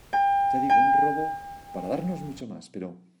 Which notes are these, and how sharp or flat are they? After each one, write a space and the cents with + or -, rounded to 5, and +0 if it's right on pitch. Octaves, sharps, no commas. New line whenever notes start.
G5 +30
G5 +40